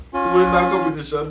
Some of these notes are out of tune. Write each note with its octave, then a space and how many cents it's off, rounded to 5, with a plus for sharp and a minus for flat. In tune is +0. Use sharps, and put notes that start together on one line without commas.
C#4 +0 F4 +25